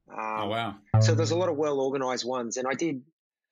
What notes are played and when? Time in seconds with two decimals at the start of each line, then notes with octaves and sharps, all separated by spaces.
0.94 A2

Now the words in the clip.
Um, oh wow! So there's a lot of well organized ones, and I did